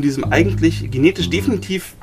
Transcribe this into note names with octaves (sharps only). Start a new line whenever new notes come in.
G#1 G#2
F2
G2